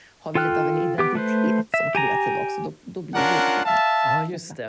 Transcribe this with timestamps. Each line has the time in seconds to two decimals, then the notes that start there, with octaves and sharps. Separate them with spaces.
0.35 F4 A4 G5 F6 F#6
0.98 B3 G4 D6
1.15 A3 B4 C5
1.74 E5
1.95 G4 G#5 A#5
3.15 C#4 D4 F4 A#4 F#5
3.66 E5 F5 A5